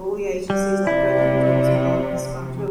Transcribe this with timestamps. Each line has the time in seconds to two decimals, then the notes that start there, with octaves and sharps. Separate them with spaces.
0.50 G3 D5
0.87 C3 E4